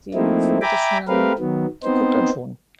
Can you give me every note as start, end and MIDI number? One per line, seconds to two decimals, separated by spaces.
0.14 0.58 53
0.14 0.58 57
0.14 0.58 58
0.14 0.58 60
0.14 0.58 63
0.14 0.58 64
0.62 0.98 76
0.62 0.98 79
0.62 0.98 80
0.62 0.98 82
0.62 0.98 83
0.62 0.98 86
1.08 1.33 57
1.08 1.33 60
1.08 1.33 67
1.08 1.33 70
1.08 1.33 71
1.08 1.33 77
1.39 1.66 51
1.39 1.66 54
1.39 1.66 59
1.83 2.30 59
1.83 2.30 60
1.83 2.30 63
1.83 2.30 72